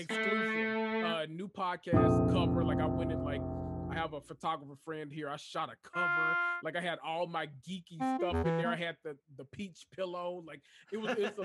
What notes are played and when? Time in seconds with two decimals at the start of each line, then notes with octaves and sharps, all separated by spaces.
0.10 A3
1.93 F1 A#1 F3 C4 A4 D#6
5.95 F4
8.00 C4
8.18 F4
8.31 E2
8.44 E3
8.64 A#3